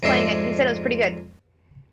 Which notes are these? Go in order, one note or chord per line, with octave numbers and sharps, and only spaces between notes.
F2 G#2 G#3 D4 E5 C6